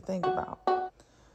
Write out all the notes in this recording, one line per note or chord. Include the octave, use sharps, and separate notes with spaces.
F#4
F#4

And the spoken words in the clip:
think about.